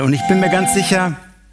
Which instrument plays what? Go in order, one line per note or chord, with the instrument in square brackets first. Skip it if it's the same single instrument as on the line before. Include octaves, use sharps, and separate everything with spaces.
[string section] E3 G#3 B3 F5 G5